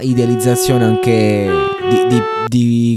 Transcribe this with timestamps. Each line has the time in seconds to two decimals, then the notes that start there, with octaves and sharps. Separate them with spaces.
0.12 F#4
1.46 G4
1.80 F#4
2.13 A4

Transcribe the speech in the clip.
idealizzazione anche di, di, di